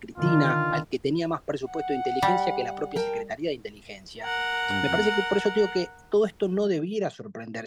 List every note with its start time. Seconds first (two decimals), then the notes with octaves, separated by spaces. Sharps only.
0.18 D3 D#3 F4
1.70 F#5
2.22 G3
2.96 A#4 G5 A5
4.23 A#4 F#5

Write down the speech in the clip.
Cristina, al que tenía más presupuesto de inteligencia que la propia Secretaría de Inteligencia, me parece que por eso digo que todo esto no debiera sorprender.